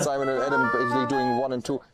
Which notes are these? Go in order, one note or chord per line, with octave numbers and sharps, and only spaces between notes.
E5
C4
A#4
D5
D4
G#5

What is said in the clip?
Simon and Adam, basically doing one and two.